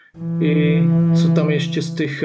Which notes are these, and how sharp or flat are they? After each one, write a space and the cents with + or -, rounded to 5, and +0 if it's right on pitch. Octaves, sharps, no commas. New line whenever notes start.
E3 +25